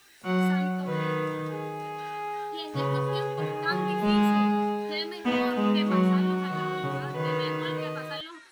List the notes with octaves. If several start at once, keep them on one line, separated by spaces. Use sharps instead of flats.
F#3 F#5
D#3 B4
G#4
C#3 B4
G#4
D#3 G#4
F#3
G#3
B3 D#4
G#3
F#3 F#4
D#3
C#3
D#3 B4
B4
D#5